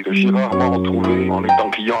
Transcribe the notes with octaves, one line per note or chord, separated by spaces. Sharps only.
G3
F#2 C#5
E4 G#4
G5 A#5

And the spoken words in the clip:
que j'ai rarement retrouvée en étant client